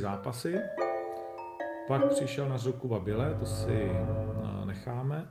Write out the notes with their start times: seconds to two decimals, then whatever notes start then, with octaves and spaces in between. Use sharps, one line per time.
0.13 B4
0.54 D5 D#5
0.78 F4 G#4 A4 C5 E5 G5
1.38 A#5
1.60 E4 D5 F5
1.98 C#4 D4 G#4 C5 C#5
3.05 G1 A2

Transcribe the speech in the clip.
zápasy. Pak přišel na řadu Kuba Bile, to si eh, necháme